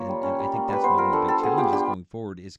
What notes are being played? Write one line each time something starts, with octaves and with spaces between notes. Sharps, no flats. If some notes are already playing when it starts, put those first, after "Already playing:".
Already playing: A#3 F4 C#5
G3
C#4
G3
A#3
G3 B4
B3 C5
F4 A#4
D4 A4
G3 A4
B3 G#4
F4 G4
D4 G4